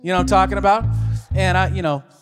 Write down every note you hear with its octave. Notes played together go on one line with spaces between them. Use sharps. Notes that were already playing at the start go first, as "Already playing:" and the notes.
B1 C4
A1 A2
E2 C3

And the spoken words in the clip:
You know what I'm talking about? And I, you know,